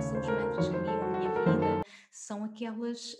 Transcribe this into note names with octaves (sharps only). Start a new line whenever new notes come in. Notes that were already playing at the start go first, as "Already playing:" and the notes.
Already playing: D#2 C#3 A3 C#5
C5
A4
A#4
A#4
F2 D#3 F#3 C#5
C5
A4
F#4
F#4
A4
A#4
F#2 D#3 A#3 C5
A4